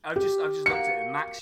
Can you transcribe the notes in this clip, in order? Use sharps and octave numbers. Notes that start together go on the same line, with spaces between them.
G4
A#3 F#4 C#7